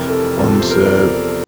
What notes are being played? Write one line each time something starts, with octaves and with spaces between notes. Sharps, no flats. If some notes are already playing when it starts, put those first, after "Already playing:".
Already playing: F1 F2 E3 G3 A#4
A4
E2 C3 F3 A4
C5
A#4
D5
A#4
A4